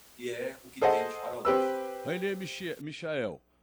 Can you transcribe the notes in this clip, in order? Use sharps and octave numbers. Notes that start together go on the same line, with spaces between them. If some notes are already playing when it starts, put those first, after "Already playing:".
G#4 A4 C5 D#5 F#5
C4 G4 B4 E6